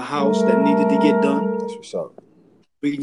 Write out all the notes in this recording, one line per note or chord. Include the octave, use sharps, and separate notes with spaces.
G3 A3 A4 A#4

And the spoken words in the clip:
house that needed to get done. that's what's up. Reading